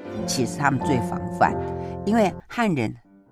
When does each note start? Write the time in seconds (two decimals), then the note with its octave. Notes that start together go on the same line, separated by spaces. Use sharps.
0.14 A2
0.19 F3
0.81 F#2 F3 A5
1.47 F2 C3 F3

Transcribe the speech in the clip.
其实他们最防范，因为汉人